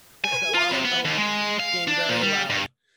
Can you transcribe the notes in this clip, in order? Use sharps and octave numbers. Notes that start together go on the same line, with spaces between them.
G#5
F4
C3
B3
D#2
G#3
F5
D4
A#2
G3
G2